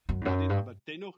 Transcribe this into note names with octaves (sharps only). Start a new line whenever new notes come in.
F#2
E2
F#2
G2